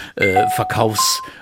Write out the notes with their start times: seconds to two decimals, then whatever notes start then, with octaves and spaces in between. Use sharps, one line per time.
0.22 C7
0.36 F#5
0.98 C6